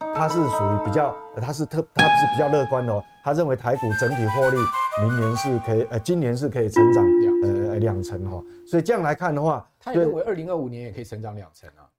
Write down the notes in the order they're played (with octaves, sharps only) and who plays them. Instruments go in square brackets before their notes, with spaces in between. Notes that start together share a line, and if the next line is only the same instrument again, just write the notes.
[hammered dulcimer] D#4
A4
B5
D#4
F5
[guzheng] G#5
[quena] A5
G6
G5
B5
F#6
D6
C6
D#5
F#6
C#6
G5
[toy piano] D4 F4